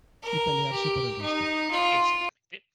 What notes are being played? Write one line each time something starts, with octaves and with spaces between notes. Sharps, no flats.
A#4
G4
D#4
F4